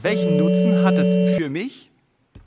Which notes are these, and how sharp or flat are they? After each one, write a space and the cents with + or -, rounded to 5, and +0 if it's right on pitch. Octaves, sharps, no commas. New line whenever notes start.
F#3 -30 A4 +0 D5 -30